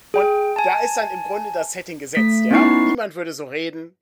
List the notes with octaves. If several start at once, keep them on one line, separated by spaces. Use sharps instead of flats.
G#4 G5
G#5 A5
A3 B6
B3 C#4 D#4 E4 C#6 C7